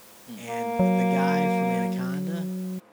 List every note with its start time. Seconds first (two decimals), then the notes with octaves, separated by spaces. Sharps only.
0.46 A#3
0.79 F#3